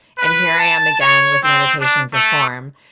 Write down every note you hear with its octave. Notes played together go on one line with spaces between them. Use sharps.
B4
A5
C#5
C4
D4
A3